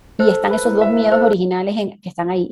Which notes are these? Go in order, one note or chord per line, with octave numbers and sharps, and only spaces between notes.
A4 C5
B4
E4
E5
A4 C5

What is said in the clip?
Y están esos dos miedos originales que están ahí.